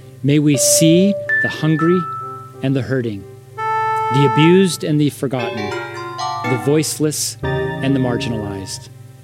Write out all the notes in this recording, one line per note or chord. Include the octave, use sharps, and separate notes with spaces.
D5
A6
E6
A4
F#4 G4 D5 G#5
G#4 F#5 G#5 B6 D7
F4 A#5 B5 F6 C7
C6 F6 A6
F5 F#5 A5 D6
B3 D#4 B4 G5 F6 C#7
E2 C#3 G4 D#5 A#5 A6